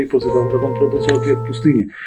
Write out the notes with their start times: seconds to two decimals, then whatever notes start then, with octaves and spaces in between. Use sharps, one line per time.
0.22 A#4
0.28 A#2 C5
0.50 C5
0.61 A3 A#4
0.95 A#2 A4